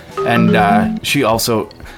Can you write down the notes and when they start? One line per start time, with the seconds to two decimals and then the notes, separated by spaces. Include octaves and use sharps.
0.17 G4
0.36 F3
0.48 G#4
0.69 A3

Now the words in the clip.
and uh, she also.